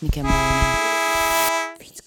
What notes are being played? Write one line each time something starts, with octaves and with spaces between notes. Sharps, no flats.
E4 G#4